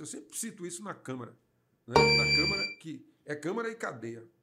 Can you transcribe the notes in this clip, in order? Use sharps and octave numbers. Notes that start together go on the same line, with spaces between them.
D2 A#4 D7